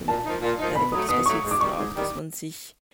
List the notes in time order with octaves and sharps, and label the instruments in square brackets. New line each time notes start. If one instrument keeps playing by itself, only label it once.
[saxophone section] A#2 [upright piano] A5
[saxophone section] F3 A#3 D#4
A#2
F3 A#3 D#4
[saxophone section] B2 [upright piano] B5
[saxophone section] F#3 A3 [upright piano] D#6
[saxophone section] B2 [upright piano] D#6
[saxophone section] F#3 A3 [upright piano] C#6
[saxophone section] G#2
[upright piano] D6
[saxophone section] D#3 G3 [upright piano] C#6
[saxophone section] G#2
D#3 G3